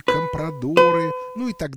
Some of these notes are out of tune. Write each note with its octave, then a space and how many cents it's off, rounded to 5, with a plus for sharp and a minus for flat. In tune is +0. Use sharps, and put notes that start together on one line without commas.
B4 +5
B4 +40